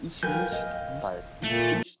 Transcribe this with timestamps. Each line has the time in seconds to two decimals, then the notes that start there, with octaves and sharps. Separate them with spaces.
0.23 A#4 B4 F5 G5 G#5 G6
0.52 D#5
1.44 A#2 A3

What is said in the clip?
ich nicht, Nicht? Ich, ich